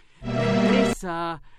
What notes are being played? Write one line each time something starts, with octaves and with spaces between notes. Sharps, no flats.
B2 G3 A#3 E5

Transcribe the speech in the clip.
la empresa,